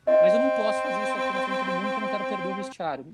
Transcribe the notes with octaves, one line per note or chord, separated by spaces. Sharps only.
C4 D#5